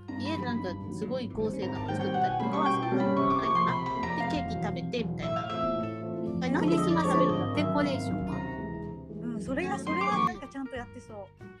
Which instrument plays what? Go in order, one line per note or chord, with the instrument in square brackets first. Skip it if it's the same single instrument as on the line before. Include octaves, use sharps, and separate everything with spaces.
[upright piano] G2 [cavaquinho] A#5
[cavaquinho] B5
[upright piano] D#3 F#3 A#3
[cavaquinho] B5
[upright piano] G2
D#3 F#3 A#3
G#1
G#2 D#3 G3 C4
[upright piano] G#1 [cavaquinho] A#5
[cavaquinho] A5
[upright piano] G#2 D#3 G3 C4 [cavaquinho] G5
[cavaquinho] G5
[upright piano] B2 [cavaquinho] F#5
[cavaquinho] G#5
[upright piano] G3 A#3 C#4 [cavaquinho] B5
[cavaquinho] C#6
[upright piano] B2 [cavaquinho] G5
[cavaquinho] A5
[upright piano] G3 A#3 C#4
[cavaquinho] B5
[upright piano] C3 [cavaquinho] C#6
[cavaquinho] D6
[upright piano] F3 A#3 [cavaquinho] C#6
[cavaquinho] C6
[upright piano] C3 [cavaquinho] B5
[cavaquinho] B5
[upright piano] F3 A#3
[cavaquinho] A#5
[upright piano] F1 [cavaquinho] F5
[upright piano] E2 B2 F#3
F1
E2 B2 F#3
[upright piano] A2 [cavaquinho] E5
[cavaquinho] F5
[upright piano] E3 A3 C4 F4 [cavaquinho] E5
[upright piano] A2
E3 A3 C4 F4
F2
D3 F3 G#3 C4
[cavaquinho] E5
[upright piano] F2 [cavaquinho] D#5
[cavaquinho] D5
[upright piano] D3 F3 G#3 C4 [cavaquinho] C#5
[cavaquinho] D5
[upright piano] G#1 [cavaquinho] D#5
[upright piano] F#2 D#3 [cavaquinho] E5
[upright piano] G#1 [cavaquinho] F5
[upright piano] F#2 D#3
[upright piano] C3 [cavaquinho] A#5
[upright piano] E3 G#3
C3
E3 G#3
F#2
D#3 F#3 A3 C#4
[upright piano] F#2 [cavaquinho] C6
[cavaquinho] D6
[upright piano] D#3 F#3 A3 [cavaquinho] C#6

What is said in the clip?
家でなんかすごい豪勢なの作ったりとかはそんなのはないかな。で、ケーキ食べてみたいな。あれなんクでケーキ食べるんだろうデコレーションは？うんそれがそれがなんかちゃんとやってそ